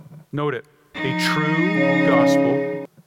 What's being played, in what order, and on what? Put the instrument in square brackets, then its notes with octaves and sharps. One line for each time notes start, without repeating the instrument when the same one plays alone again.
[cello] F3 D#4
[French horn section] C#3